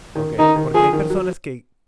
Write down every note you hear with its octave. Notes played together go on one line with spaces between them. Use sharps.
D#3
D#3 D#4
D#3
F3 G#4
D#3
F#3